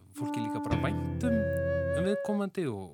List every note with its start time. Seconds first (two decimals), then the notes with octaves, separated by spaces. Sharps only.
0.16 D4
0.71 F2 C3 E3
1.23 C#5